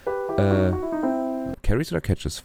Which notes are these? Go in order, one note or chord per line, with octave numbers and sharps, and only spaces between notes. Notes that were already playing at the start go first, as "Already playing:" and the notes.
G4 B4
E4 G4
D#4 F#4
F#4
E4
D#4
C4 E4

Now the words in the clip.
äh, Carries oder Catches?